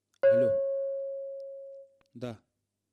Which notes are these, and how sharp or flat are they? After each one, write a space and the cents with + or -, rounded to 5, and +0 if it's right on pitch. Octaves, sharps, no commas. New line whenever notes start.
C#5 -25